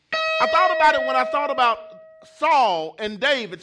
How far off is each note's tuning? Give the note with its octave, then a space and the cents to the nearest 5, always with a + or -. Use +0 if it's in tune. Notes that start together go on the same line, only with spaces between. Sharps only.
D#5 +45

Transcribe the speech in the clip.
I thought about it when I thought about Saul and David.